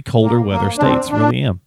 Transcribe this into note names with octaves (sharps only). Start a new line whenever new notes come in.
A#3
A#3
D4
C4
D4